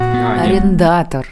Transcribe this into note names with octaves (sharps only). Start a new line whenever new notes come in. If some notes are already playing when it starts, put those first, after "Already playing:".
Already playing: A#2 F#4
B3
G#3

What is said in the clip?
А, Арендатор.